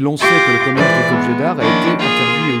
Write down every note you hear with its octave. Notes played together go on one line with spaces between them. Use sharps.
F4 G4 F5 D6 G6 A#6
E3 F3 G#3 D5
G#3 B3
D#3 F3 A#3 C#4 D4 E4
A#3 F4 G#4